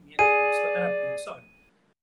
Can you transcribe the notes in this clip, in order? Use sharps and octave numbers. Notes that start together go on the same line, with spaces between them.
G#4 D5 D#7